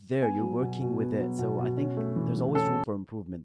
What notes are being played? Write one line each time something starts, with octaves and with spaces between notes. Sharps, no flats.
B3 G#5
F#3
B2
B2
B3
F#3
B2
B2
C#4
A3
E3
E3
C#4 A4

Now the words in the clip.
there, you're working with it. So I think there's always room for improvement.